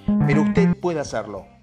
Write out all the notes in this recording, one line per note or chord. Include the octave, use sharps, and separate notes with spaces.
G#3
D3
G#3
F3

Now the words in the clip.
pero usted puede hacerlo.